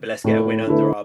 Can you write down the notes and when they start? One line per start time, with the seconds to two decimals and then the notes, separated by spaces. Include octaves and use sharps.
0.24 A2 A3 E4
0.67 D3 A3 E4 B4